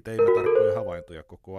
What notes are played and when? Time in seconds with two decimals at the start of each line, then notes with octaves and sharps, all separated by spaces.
0.19 A#4
0.28 F#4
0.37 A#4
0.46 A4
0.55 C5